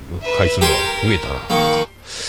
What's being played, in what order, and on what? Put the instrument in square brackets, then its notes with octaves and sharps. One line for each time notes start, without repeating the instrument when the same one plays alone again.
[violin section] B4 E5
[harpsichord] G4 G#5 C6 [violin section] A#4
[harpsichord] D#3 A#3 [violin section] C#6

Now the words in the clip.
回数のが増えたな、とか、